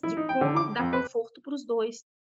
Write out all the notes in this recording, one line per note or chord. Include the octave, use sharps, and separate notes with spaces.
E4
D#4
G5
D3
D6
F2
B4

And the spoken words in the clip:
de como dar conforto para os dois.